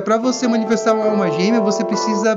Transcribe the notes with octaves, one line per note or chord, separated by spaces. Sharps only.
A3 D5 F5
A3 E5 G5
A3 E5 G5
A3 E5 G5
D5
A3 C5 E5
A3
G3
F4
A3 B4 D5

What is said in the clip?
para você manifestar uma alma gêmea, você precisa